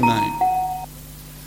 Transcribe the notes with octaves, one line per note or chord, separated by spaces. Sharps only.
A#5
F#5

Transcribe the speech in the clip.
name.